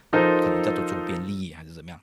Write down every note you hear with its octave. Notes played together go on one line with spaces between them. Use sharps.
F3 D#4 A4 A#4 C5